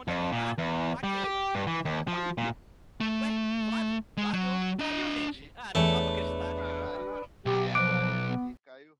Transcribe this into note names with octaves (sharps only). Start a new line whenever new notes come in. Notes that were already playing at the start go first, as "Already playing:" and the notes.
F2
A#2
E2
G3
G4
G2
E3
D#2
F3
A#2
A3
G#3
F#3
D4 D#5
E2 A3 D4 A4 B4 C#5
B1 G4
F3 D6 F#6 D7
B3